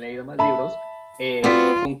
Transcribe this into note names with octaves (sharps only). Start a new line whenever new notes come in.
E5 A5 B5
B3 C4 F4 F#4 D5 B6